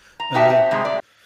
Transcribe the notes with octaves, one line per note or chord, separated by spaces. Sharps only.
A#5
D#4 F#4 G4 E5 G5 A5
C4
G#2 C3 G3 G#3
D5